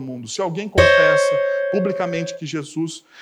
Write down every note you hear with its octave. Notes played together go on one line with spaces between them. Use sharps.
C5 C#5 D#5